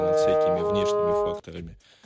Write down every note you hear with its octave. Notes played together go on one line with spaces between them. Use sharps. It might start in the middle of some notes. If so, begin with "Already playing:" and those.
Already playing: D#3
G#3